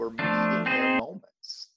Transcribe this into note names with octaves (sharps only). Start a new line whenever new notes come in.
F3 A3 D4
C4 D#4 G#4 C5